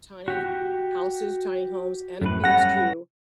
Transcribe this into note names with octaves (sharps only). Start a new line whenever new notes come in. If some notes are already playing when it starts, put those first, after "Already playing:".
F#4 G4
F#2 A2 B4
G3 C#4 A4 F#5 A#6